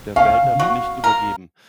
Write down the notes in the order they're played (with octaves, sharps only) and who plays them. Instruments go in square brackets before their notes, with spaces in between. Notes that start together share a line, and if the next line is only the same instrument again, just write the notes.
[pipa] C#4 [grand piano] F5
[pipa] F#4
A#4